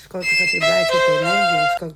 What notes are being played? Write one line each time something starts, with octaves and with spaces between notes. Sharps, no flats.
C7 E7
E5
C5
F5